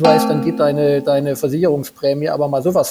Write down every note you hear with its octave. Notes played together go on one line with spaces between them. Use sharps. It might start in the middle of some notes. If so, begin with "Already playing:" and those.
A3 C4 A#4 C5 G5 A5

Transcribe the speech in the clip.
weiß, dann geht deine, deine Versicherungsprämie aber mal sowas